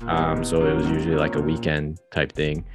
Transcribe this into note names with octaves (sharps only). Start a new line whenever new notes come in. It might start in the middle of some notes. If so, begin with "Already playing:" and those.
Already playing: A#2
G3 B3 D#4
E2
C#3 F#3 A#3 C#4
C#2
C3 F3 A#3 C#4
A#2